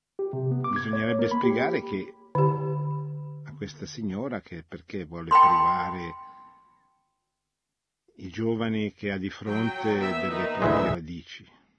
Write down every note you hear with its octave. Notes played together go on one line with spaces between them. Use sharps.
G4
C3
B3
D6
G#6
C#5
A#3
B5
G4
D3 G4
G5 A5 B5 C6
F#3 G5
A#3 B3 E5
D#3 D#4 B4
D2 E3 G#3 E5